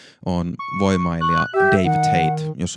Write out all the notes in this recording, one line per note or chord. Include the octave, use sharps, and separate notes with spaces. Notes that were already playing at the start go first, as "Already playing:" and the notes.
C#6
C#6 F#6
G4 E5
D#3 F#5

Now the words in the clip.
on voimailija Dave Tate, jos